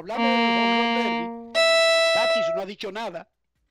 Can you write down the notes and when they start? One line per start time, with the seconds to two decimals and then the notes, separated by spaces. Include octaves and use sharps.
0.16 A#3
1.55 E5